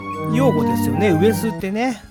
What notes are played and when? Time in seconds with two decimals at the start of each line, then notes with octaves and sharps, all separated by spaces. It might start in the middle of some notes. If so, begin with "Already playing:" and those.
Already playing: G2 C#6
0.12 D#3
0.32 G2 B5
0.53 A#3
0.63 A#5
0.73 G2
0.93 G#3 G5
1.13 G2 G5
1.33 E3 A#5